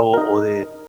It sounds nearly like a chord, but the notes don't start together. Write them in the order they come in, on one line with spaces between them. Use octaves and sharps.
A#4 D#4 D#5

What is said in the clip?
o, de,